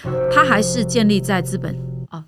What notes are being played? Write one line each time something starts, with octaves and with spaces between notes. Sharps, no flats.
F1 C3 F#4 E6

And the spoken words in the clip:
它还是建立在资本哦。